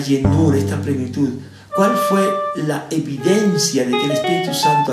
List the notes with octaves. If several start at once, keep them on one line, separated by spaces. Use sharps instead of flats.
G2
D5
G#4
G#4
D#5
F#4
C#4
A5